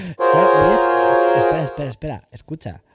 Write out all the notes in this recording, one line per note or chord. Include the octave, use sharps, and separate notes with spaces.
F4 F#4 G#4 A#4 C5 C#5